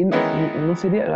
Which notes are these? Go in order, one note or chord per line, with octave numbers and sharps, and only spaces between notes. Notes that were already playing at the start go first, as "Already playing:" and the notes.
D#3 E3 G#3 B3 C#4 D#4